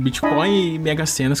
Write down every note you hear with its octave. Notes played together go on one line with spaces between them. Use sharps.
D4 E4 D#5 G#5 B5